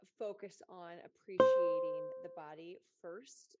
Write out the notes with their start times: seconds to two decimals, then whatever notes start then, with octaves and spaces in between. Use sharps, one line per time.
1.40 C5